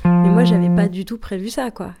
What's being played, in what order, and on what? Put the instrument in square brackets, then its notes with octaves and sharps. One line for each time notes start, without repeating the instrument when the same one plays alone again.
[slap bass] F3